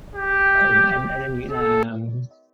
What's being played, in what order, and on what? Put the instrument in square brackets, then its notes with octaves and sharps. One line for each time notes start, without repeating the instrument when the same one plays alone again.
[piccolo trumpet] G4
A4